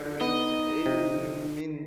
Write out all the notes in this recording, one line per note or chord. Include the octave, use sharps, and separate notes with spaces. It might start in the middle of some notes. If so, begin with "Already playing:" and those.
B3 D#4 D#5
C3